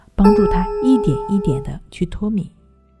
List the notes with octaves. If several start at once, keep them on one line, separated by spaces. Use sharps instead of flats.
G#4 G#5 A5 E6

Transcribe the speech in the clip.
帮助他一点一点地去脱敏。